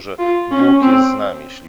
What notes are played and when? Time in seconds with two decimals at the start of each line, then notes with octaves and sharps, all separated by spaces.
0.19 F4
0.51 C#4
0.82 C4